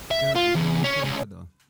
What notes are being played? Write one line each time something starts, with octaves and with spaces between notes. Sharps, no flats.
E5
F4
E2
C#4
C#2